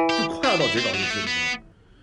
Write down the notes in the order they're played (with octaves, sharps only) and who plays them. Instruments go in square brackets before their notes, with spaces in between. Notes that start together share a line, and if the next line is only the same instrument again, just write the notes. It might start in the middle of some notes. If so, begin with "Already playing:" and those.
Already playing: [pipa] E3
[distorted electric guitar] G4
D4
E4
C4
F#3
B3
A3
B3